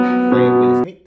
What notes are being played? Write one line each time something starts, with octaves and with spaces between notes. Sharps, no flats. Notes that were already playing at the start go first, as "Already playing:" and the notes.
Already playing: F#3 B3
B2